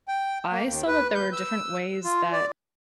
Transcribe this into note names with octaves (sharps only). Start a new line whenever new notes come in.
G5
A#3
D#2
B4
G6
E6
F4
D5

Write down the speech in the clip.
I saw that there were different ways that